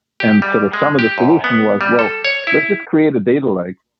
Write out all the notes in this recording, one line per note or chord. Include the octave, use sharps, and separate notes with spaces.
G4
G3
G#3
G4
F#2
B3
G3
A4
C#5
E4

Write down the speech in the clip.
And sort of some of the solution was, well, let's just create a data lake